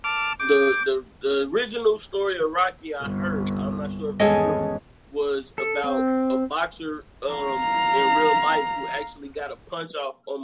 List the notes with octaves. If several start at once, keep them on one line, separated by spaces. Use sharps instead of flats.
A5 D6 F6
D6 G6
G1 C2
G#1 E2 G#3 C#4 G#4 A4 D#5 G#5
A4
C4
F5 A#5